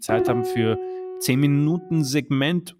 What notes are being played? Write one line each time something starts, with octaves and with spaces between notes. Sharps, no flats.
F#4
F4
F#4